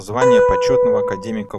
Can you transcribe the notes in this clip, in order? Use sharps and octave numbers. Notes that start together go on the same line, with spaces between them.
B4